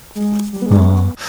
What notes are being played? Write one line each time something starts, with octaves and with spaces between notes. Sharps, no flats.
G#3
G3
B3
G#3
B3